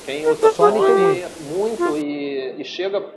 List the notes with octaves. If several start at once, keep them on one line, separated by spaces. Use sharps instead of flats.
A#4
A4
G#4
G4
F4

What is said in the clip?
Quem usa Sony Sony, tem muito, e, e chega